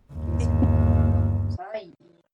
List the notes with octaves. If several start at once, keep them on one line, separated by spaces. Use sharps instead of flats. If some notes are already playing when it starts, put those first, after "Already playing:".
G1 D#2